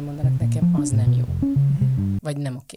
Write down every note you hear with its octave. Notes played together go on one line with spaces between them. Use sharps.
C3
A#2
F3
D4
A2
B2
F1
C#4
C#3
C3
G2